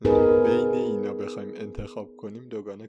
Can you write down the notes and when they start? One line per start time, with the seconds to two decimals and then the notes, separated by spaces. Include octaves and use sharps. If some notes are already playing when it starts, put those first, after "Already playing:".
0.05 B3 D#4 G#4 A#4 B4